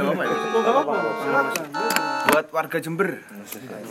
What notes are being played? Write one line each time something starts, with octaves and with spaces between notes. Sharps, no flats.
F#4 G4 G#5 D6 D#6
A3 D#4 A#4 F5 F6
C#4 D#4 A5 E6 F#6